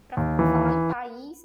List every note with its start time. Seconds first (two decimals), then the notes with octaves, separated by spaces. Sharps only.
0.17 D#2
0.39 E3